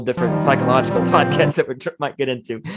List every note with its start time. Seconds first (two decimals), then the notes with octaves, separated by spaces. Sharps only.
0.17 F3
0.27 D#3 G3
0.45 A#2
0.61 C4
0.79 A#2
0.90 G3
0.96 F3 C4
1.12 C4
1.30 D3 G3